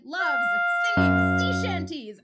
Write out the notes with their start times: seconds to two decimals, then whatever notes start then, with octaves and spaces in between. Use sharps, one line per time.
0.21 F5
0.97 F#2